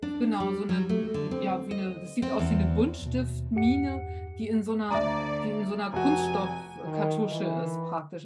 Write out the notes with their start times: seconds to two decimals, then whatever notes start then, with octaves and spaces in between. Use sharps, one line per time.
0.02 D4
0.40 G3
0.69 F#3
0.89 A3
1.14 D3
1.31 C4
1.71 D#5
2.22 C4
2.39 E2
3.02 D#2 B2
3.55 E2 G2 G4 F#5 C#7
4.91 D2 D5 E5 A#5
5.93 F1 F#4 G#5
6.85 D#3
7.29 E3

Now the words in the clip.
Genau, so eine, ja, wie eine, das sieht aus wie eine Buntstiftmine, die in so einer, die in so einer Kunststoffkartusche ist praktisch.